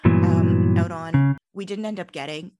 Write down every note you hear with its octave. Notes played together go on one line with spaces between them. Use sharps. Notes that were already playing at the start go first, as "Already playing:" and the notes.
G2 A#2 E3 F#3 B3
C#3